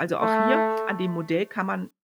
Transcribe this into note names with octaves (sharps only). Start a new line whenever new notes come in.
A3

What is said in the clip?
Also auch hier an dem Modell kann man